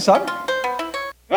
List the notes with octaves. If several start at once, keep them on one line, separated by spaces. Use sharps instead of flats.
C#4
F4
C5
B3
E4
C#5